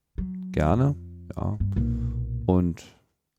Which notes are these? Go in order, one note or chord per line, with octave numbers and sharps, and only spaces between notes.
F#3
F2
G2
B1 A#2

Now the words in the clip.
gerne. Ja. Und